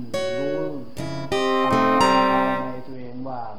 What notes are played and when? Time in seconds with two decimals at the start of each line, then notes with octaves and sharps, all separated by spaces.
0.14 F#4 C#5
0.97 F2 C#3 E4
1.32 C4 G4 D#5
1.71 B2 A3 D#4
2.01 G3 A#5